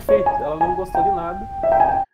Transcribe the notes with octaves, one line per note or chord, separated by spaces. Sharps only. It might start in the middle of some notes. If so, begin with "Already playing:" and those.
C#5
G#5
G#5
G5
E5
G5
G#5
G5